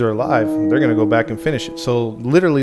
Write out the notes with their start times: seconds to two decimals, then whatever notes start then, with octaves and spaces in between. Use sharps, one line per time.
0.19 D#3 D#4
1.21 E3 E4